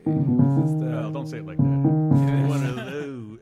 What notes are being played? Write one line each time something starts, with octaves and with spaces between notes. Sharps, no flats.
D#3
C#3
B2
C#3
D#3
C#3
D#3
C#3